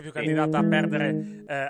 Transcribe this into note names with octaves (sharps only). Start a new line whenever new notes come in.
D#3
E3 G#3
D#3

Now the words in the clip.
più Sì. candidata a perdere, eh,